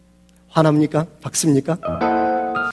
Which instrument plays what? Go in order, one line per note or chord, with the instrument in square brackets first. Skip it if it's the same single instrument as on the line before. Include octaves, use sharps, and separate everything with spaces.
[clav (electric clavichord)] E2 D#5 E5
[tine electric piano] A#3 C5 F#5 [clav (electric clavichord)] E4 A4 D#5
[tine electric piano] D#6 F6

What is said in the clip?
화납니까? 박습니까?